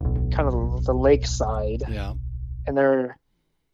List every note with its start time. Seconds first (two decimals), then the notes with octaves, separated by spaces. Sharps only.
0.01 D1 B1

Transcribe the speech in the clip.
kind of the lake side yeah, and they're